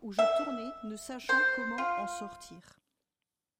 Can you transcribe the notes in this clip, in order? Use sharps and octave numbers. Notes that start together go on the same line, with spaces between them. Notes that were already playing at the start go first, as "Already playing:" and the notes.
E5
C5
F4